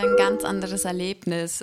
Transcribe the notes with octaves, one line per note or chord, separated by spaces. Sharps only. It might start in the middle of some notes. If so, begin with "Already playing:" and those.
B4
G4
D#4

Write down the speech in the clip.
ein ganz anderes Erlebnis,